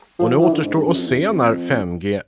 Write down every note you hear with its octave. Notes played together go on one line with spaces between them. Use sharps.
F3
F3
E3
D3
G#2
G2
F#2
F2
E2
F#2
F2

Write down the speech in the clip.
Och nu återstår att se när 5G